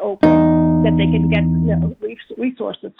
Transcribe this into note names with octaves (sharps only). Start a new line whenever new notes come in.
E2 D#4